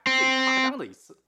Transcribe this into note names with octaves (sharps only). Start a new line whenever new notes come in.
C4